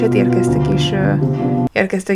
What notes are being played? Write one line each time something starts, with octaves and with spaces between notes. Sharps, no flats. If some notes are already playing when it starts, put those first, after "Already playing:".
Already playing: B2 B3 F4
B2
B3 F4
D2
D3 F3
D2
D3 F3
C3
F3 B3 D4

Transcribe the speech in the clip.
hát érkeztek is, érkeztek